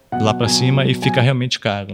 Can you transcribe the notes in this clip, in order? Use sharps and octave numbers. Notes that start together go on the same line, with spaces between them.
B2 F#3 F#5
B2 F#3 G#5
B2 F#3
B2 F#3 G#5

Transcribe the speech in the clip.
lá para cima e fica realmente caro.